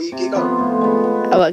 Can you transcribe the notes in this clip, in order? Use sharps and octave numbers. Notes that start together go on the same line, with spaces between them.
C3
F3 B3 F4
A2
G#3 B3
B3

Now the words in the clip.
IG kau. Awak